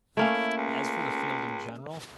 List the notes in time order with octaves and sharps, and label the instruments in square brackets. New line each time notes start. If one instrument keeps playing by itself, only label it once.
[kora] A3 A#3 C#4 [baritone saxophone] E4
[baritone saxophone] C#2